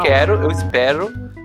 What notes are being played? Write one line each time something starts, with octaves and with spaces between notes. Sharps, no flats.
F#2
F2
F#2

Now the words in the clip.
quero, eu espero,